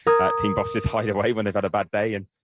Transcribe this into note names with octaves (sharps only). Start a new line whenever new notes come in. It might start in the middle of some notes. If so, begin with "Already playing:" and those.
A#4 D#6 G#6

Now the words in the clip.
Uh, team bosses hide away when they've had a bad day and